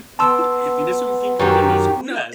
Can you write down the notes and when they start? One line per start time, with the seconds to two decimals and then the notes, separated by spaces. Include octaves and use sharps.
0.19 B3 A5 C6 E6
1.39 F#2 D#3 G4